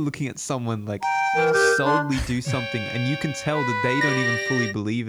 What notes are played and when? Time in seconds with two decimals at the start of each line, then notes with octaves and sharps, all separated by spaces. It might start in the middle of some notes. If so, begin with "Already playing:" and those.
1.02 G5 A#5
1.35 E3 A#4
1.54 G4 G6
1.84 D4 C6
2.46 C#5 G5
3.51 B4
4.01 G4 D5 A#6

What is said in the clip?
looking at someone like solidly do something and you can tell that they don't even fully believe